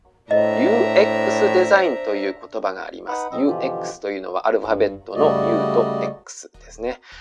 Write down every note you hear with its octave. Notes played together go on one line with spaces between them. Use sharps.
A2 D4 C5 D#5 E5 A#5
D#4 B4 F#5 B5
B2 F#3 C4 D#5 E6
B2 D3 E3 F3 F4 G4
G2
C#3 G3 A3 F#4 D5 D#5